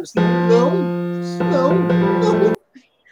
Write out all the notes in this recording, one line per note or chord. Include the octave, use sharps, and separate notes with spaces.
F3
F3
F3
F3
G3
A3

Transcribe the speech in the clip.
Isso não, não, não, não.